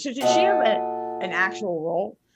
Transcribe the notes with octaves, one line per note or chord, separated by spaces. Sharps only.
A#2 F#4 A4 D#5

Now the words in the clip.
Should, should she have a, an actual role?